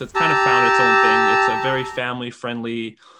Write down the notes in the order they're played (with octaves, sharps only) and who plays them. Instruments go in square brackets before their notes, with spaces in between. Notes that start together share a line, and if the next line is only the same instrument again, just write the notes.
[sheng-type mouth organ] G4 A5 A#5 E6